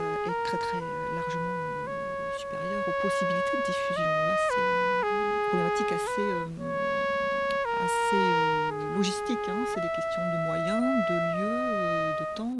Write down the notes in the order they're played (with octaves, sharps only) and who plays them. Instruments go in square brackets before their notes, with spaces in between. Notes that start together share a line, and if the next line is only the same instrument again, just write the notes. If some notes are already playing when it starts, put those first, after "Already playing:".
Already playing: [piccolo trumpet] G#4
A#4
B4
C#5
C#5
D#5
B4
G#4
B4
C#5
A#4
G#4
E5
E5
D#5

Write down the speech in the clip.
est très très largement supérieur aux possibilités de diffusion. Là, c'est une problématique assez assez euh, logistique. Hein. C'est des questions de moyens, de lieux, euh, de temps.